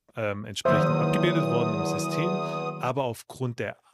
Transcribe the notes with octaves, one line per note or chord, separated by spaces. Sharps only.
E2 D#3 F#3 A#3 C5 E5 D#6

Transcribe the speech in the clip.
ähm, entsprechend abgebildet worden im System, aber aufgrund der